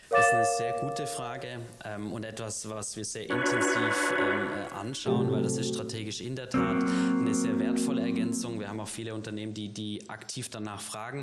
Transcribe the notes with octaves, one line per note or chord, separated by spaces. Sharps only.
A#4 C#5 F5 D6 A6 E7
D4 E4 F#4 B4 C#5
A2 C3 F#3 F#4 G4 A4
F#3 A#3 C4